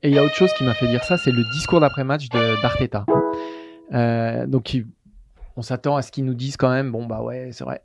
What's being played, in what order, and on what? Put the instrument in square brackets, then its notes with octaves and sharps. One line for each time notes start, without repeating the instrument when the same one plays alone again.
[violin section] D#5
F6
D5
[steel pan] E4 G#4 B4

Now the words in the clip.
Et il y a autre chose qui m'a fait dire ça, c'est le discours d'après-match d'Arteta. Euh, donc, on s'attend à ce qu'ils nous disent quand même, bon, bah ouais, c'est vrai.